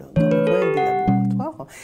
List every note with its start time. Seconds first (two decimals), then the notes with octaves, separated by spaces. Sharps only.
0.16 E3 A3 D4 C#5
0.31 B4
0.47 A4
0.62 G4
0.77 F#5
1.08 B2 G3 C#4